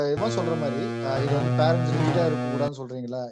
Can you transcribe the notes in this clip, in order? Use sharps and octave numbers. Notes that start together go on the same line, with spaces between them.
A#2
B2
C#3
B2
E3
D#3
C#3
B2